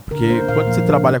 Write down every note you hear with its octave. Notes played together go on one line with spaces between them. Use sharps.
D3 A#4
A#3 C5
A#2 F5
F3 A#3
D3